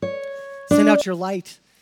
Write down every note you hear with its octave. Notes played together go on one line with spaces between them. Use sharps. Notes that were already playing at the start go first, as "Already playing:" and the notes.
C#5
D4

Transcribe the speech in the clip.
Send out your light